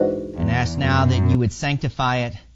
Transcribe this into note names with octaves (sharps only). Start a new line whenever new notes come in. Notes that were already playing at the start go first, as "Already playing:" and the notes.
Already playing: G#2 E3 G#3 D4 F#4
E2
F#2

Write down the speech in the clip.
and ask now that you would sanctify it,